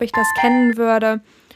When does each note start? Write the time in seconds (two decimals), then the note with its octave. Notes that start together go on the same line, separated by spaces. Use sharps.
0.14 A5 C6 A6
0.37 G5 A#5 C7